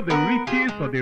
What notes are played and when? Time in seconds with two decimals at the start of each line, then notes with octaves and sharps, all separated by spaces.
0.10 B3 A#4 F#5
0.47 F4 G4 G#4
0.68 G#3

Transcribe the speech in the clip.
the riches or the